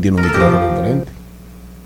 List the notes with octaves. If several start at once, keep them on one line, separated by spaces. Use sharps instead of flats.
A#4
A4
A#4
G4
F3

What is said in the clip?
tiene un micrófono enfrente.